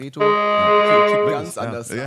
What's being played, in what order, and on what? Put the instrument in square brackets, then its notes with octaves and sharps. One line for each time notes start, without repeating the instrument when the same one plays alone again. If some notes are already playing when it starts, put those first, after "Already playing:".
[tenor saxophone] G#3